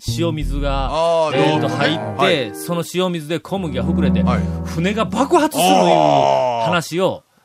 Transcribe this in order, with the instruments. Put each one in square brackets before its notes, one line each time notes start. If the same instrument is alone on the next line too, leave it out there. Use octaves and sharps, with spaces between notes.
[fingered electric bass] A#2
E1
[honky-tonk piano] D#3 G4 G5 F7
[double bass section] E2 F#3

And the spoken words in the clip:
塩水がえっと、入って、はいその塩水で小麦が膨れてはい、船が爆発するいう話を、